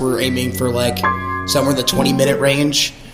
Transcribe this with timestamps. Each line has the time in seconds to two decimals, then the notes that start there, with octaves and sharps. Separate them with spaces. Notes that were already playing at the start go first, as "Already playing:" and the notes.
0.07 F4
0.23 F#2 B6
1.03 C6 D6 G#6
1.76 D#5
1.93 F#3 A#3 G5
2.25 A4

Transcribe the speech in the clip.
We're aiming for like somewhere in the 20 minute range